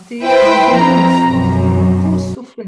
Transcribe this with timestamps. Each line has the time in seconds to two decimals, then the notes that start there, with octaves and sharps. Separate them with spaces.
0.23 E4 B4 C5 G5
0.72 F2 A#5
1.28 B1 F#2